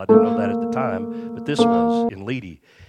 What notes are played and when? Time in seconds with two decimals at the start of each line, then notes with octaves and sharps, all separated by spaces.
0.09 A3
0.13 A#3
1.58 A#3